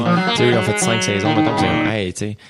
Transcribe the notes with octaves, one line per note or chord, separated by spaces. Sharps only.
F3
F#3
A#3
G#3
F#3
G#3
F#3
D#3
D#3
C#3
D#3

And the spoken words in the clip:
Ouais. Tu sais, ils ont fait cinq saisons, mettons, puis c'est Ouais, comme, hey, tu sais,